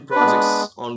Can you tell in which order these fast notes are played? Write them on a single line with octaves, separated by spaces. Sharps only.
B4 D4 B3 G#3